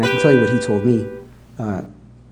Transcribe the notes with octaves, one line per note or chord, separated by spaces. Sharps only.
G4 B4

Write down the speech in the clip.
I can tell you what he told me. Uh,